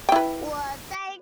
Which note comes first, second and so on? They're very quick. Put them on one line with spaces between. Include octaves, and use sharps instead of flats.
G5 E4 B4